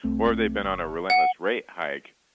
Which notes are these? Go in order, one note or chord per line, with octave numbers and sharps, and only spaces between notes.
C2 A3 C4
G1 C#6
F#5 D#7